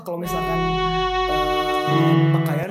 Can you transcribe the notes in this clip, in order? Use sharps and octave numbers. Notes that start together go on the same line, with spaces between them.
F#1 F#4
D3 E3